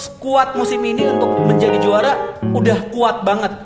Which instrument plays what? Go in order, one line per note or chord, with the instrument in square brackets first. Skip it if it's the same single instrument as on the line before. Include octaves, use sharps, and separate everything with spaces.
[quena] G#4
[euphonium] G#2 [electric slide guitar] A3 F#4 C#5 [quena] G#4
[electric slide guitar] D3 D#3 G4
B4 G5 A#5
G4 A#4 D5
[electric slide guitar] A2 [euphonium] F#3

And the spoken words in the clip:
kuat musim ini untuk menjadi juara udah kuat banget.